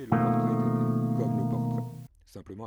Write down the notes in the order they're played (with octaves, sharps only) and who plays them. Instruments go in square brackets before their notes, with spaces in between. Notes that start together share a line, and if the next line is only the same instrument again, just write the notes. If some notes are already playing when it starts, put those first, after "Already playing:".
[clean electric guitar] B2 D#3 F3 A3 A#3